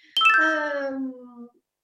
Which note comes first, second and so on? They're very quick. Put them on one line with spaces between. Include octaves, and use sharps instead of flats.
G7 E6 E7 A6 G6